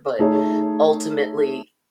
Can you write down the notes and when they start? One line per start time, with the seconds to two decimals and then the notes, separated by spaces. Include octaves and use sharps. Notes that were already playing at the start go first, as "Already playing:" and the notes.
0.19 A3 D#4 G#4 C#5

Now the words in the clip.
But ultimately,